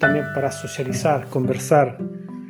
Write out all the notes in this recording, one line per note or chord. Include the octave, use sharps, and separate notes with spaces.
E5 F#6 A6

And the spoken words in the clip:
también para socializar, conversar.